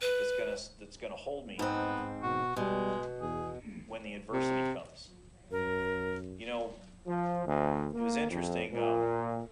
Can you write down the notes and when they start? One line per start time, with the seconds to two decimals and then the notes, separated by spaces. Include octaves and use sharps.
0.02 B4
1.59 G#2 B3 C4 D#4
2.23 B2 F#4
2.56 B2 G3 G#3
3.21 E2 G#4
4.33 C3
5.51 F#2 A#4
7.07 F3
7.45 D2
7.94 A#3
8.29 F2
8.72 A#2